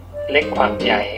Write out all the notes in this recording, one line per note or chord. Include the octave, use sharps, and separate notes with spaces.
D5
G3 D#4 C5 C#5
G#3 D#4 G4
G3 A#3 D4 D#4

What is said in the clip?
เล็กความใหญ่